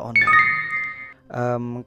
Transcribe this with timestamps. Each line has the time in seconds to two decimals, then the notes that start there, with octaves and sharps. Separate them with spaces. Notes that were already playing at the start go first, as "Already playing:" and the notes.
0.16 C#7
0.21 A6
0.27 D#6
0.33 A#6
0.39 C7